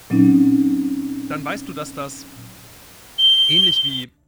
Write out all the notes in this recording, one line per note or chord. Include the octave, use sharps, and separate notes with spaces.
A#2 F#3 C4 C#4 D#4
G7